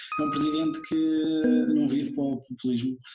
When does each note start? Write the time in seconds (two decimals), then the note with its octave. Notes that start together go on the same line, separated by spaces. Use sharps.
0.12 D#6
1.44 B3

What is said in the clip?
é um presidente que não vive para o populismo